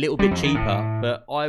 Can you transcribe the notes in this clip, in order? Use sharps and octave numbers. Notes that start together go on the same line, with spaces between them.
G3
F2
D#3
A2